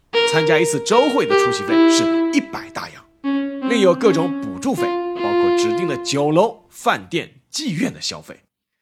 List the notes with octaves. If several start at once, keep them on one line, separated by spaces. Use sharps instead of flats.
A#4
A#4
G4
E4
C#4
C4
C#4
F4
F4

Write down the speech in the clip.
参加一次周会的出席费是一百大洋，另有各种补助费，包括指定的酒楼、饭店、妓院的消费。